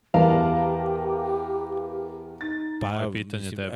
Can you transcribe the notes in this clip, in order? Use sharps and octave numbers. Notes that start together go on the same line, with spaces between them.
E2 B3 G4 A#4 F5 A5
D#4 A6